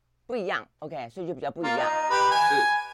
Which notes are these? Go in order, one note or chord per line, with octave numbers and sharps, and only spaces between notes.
A#3 F4
D#4
G4 B4
G#5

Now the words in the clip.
不一样，OK，所以就比较不一样。是